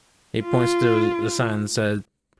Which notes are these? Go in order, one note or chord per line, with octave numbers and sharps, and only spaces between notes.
F4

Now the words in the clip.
He points to the sign that said,